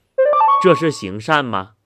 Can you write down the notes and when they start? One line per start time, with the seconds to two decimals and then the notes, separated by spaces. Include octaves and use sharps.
0.18 C5
0.25 D5
0.33 D6
0.41 A5
0.48 C#6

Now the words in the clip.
这是行善吗？